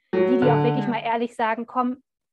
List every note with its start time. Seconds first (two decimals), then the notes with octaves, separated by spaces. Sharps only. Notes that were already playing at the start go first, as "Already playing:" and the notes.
0.13 F#3
0.42 D3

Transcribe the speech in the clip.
Die, die auch wirklich ja. mal ehrlich sagen, komm,